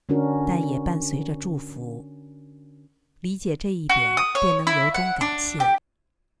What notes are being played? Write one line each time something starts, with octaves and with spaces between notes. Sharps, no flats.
D3 C#4 D4 F#4 A#4
F#4
D#6
C#5
E4
F#5
D4
G4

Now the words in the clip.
但也伴随着祝福。理解这一点，便能由衷感谢。